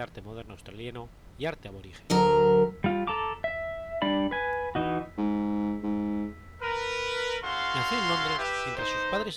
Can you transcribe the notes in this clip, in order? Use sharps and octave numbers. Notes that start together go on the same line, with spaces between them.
D2 F#3 A#4
G3 F4
A4 A5 A#5 D6
E5
G3 D4 D5 B5
B4 G#5
E3 D#4 F#4
G#2
G#2
A#4 B4
C#4 E4 F#4 A4 F5 C6
G4 B4 E5
D#4 C5